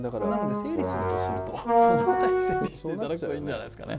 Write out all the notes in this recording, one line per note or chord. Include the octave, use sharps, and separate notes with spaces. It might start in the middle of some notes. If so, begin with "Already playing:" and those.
G#3
F#2
A#3
F#4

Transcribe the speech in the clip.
だからなので整理するとすると、そのあたり整理していただくといいんじゃないですかね。